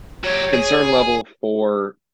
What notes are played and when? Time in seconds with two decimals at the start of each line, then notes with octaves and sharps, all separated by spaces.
0.24 F#3 G4 C#5
0.54 G#4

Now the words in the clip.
concern level for